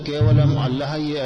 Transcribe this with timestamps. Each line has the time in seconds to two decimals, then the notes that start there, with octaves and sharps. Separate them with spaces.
0.21 A2
0.26 G#2
0.31 A#2
0.36 C#3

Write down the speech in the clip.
కేవలం అల్లహయ్యే